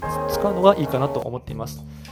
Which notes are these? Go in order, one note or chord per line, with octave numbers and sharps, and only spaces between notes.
D#3 G#4 C5 C#5
C4 G#4
G4 A#4 F#5
C#3 A3